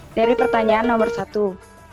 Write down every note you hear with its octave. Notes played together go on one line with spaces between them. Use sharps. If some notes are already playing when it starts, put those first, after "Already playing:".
A#4
A#4
C#5
E5
A#4
A#4